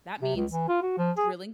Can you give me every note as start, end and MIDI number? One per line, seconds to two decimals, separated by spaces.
0.22 0.31 48
0.36 0.46 37
0.51 0.68 52
0.69 0.81 65
0.82 0.95 66
0.98 1.11 53
1.17 1.28 68